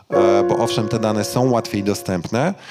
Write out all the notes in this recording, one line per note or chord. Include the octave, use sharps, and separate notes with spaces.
F4 B4 C#5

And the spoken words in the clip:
bo owszem, te dane są łatwiej dostępne,